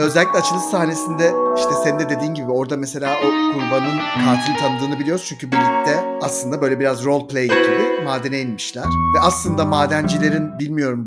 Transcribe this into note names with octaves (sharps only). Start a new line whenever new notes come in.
G4
C#5
C#3
D#3
G#4
F#3
B2
F#3
A3
E4
D#4
A4
F4
D#4
G4
E5
D4
B2
G#5
A#4
F#3 A#3 C#4
B3 E4 F#4 B4 C5
E2 C#6
G2 G3
F3 G3 E5